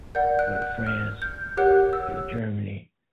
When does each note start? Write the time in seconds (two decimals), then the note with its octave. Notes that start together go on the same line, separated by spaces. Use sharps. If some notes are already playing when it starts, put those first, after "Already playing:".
0.15 A#4 D5 F#5 G6
0.39 F#6
0.62 F#6
0.87 F6
1.22 G6
1.57 G4 A#4 C#5 F#5 F#6
1.93 E6